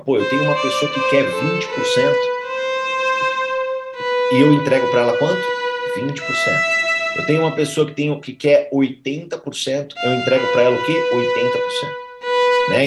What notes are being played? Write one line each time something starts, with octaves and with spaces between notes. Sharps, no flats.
C5
D5
C5
A4
B4
C5
B4
B4
B4
E5
F5
B4
B4
B4